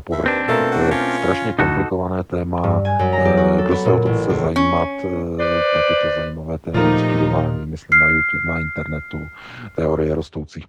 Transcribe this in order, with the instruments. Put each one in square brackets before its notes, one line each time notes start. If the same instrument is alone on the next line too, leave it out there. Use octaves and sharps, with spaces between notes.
[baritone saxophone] D#2 [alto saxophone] E5
[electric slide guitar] C4 D4 [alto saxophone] B4
[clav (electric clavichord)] B2 A3 A#4 [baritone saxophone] F4 [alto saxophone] A4
[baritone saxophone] F#4
[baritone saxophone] C#4 [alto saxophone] F4
[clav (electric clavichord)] D2 [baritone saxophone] A2 [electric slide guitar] D#4 F#4 A4
[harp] G2
G#5
F#2
A#5
G4
F#4
A4
B3
A#2
A1
C#2
[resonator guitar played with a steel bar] C#4
[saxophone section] B4 C5 D5
[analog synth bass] A#2 [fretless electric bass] F3 A3 [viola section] D#4 G4 [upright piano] F4 A#4
[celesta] F6 C7